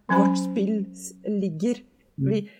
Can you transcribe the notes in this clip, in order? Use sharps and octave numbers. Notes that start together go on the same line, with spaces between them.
F#3 C#4 C5 B5